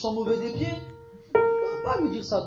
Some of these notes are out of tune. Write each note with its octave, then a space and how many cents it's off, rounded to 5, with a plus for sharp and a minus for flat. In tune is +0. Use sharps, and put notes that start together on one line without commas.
A#4 -10
A#4 -25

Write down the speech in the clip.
sens mauvais des pieds. Tu vas pas lui dire ça